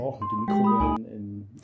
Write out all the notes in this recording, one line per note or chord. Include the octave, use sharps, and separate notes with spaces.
C6
G#3 G4 G5
B5 D#6
C#2 D#4 A4 G#5 D#6